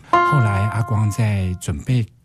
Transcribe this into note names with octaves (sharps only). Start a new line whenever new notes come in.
F4 C6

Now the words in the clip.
后来阿光在准备。